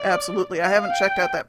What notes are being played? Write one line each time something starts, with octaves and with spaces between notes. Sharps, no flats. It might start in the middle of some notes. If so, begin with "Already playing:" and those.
Already playing: D5
F5
G5